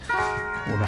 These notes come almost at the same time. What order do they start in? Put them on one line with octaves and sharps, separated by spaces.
A#4 F#4 G#3